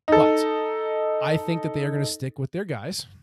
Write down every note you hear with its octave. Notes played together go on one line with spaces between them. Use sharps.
D#4 A4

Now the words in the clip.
But I think that they are going to stick with their guys